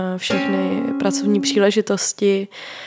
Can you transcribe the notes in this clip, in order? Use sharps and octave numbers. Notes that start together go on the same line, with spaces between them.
C4 C#4 G4